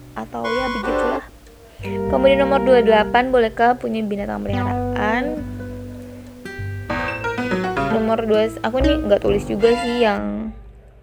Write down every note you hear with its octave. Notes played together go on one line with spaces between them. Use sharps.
B4 C6 C#6
D4 F#4 G4 A4 B4 C5
G3 A#3 A#4
B3
E2
E7
A#4
B3
F#3
F#4
C#3
A3
B1 D#4
G1
F5 A5 B5